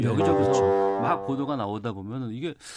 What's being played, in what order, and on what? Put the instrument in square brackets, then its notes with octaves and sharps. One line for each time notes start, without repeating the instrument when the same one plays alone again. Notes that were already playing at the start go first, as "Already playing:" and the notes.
[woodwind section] G2